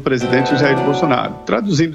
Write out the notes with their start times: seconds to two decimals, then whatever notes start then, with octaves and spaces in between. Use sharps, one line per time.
0.20 B2 A3 C4 G5
0.30 B4
0.40 A4
0.48 E3 A3 D4 C5
0.63 D5
0.76 F#3 B3 D4 D5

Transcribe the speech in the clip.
presidente Jair Bolsonaro. Traduzindo